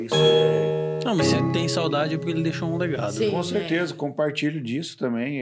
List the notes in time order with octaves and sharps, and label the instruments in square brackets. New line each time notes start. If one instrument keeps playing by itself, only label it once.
[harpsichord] D#2 G#5
[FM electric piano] G2 C3 E3 G#4 C#5 B6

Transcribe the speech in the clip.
Isso é. Não, mas você tem saudade porque ele deixou um legado. Sim. Com né? certeza, compartilho disso também.